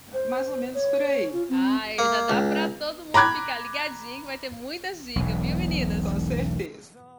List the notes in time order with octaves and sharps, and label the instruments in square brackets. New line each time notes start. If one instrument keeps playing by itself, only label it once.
[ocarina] C5
C#5
F4
C4
[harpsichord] A#3
C#2
[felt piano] A#5 B5 D6 F#6 G#6
[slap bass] E1 B1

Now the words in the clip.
Mais ou menos por aí. Ai, já dá para todo mundo ficar ligadinho que vai ter muitas dicas, viu, meninas? Com certeza.